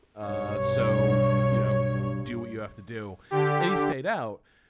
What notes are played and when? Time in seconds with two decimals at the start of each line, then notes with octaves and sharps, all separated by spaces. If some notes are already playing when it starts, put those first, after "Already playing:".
0.24 B1 G2 C#5
3.31 D3 G4